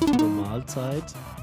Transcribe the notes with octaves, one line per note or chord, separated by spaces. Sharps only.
E4
D4
B3
D#4